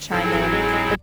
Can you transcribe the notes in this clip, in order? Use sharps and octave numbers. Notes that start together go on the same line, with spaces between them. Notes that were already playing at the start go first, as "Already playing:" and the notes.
G#2 F#3 C4 E4 A4
G#4
F#4
G#3 G#4
G#3 G#4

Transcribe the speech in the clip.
chime in. But